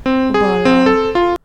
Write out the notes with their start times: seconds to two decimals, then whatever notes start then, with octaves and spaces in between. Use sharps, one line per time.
0.06 C4
0.34 G#4
0.65 C4
0.86 A4
1.15 F4